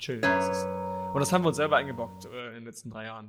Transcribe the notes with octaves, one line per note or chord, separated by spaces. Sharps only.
F#2 B4 C#5